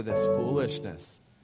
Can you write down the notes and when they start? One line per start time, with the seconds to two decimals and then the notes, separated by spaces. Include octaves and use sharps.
0.10 G1 A4 C#5
0.38 D3 F3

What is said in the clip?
this foolishness.